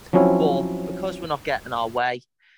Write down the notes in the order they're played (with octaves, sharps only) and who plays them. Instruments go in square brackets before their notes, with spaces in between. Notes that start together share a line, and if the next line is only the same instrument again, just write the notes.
[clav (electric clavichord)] F3 F#3 C4 C#4 E4